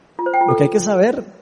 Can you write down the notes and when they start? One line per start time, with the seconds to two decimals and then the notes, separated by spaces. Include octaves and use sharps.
0.19 F4
0.26 C5
0.34 G5
0.41 F4
0.48 A4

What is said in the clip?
Lo que hay que saber